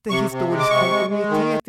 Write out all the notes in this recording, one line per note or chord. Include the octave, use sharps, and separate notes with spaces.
C3 C#6
C3
G#3
D6
C3 C#6
G#3
G#3
D#3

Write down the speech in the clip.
det historisk kontinuitet